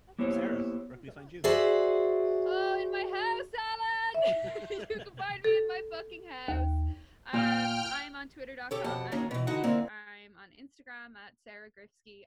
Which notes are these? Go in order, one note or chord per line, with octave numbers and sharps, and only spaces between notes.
A#3 B3 E4 G4 C5 C#5
F#4 G#4 C5 D5 E5
E5
A4
D#2
A#2 G5 F6
G4 A4 C#5
F2 B2 G4 F#5 A5
G#2 D#3 F#3 A#3 C#4 D4
B2 E3
D3 E3 D#4 F#4 F#5
D3 A#3 C4 E4 G#5